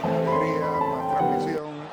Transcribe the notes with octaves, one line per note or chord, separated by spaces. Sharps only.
E3 A3 C4 A5
B5
C6
B5
B5
A5
G5
G5
D#3 G3 B3 F#5